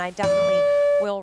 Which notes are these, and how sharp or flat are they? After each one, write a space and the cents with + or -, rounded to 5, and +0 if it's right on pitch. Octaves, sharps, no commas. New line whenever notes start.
D5 -30